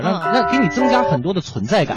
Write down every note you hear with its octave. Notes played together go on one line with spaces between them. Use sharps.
G4 F5 B5 E6 F#6
D4 B6
G4 C#5 D5 A5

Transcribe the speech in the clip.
让嗯让给你增加很多的存在感。